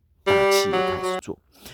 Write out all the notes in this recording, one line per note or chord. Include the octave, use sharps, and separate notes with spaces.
G3
F#3
F#3